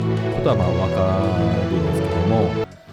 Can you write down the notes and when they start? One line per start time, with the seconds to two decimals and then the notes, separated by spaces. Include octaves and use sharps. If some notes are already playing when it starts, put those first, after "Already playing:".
Already playing: A2 E3 F#4
0.27 E2 B2 C#5
0.95 A2 E3 B4
1.61 F#2 C#3 E3 A4
2.29 A2 E3